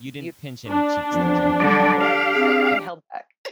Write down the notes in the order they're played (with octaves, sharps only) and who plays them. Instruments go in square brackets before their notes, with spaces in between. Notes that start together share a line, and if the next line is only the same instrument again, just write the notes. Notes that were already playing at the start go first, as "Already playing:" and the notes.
[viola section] D4
[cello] F2 [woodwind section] E3 F3 B3
[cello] D3 G3 [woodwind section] F#3 [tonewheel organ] D5
[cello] G4 [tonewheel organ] F5
[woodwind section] C4 G#4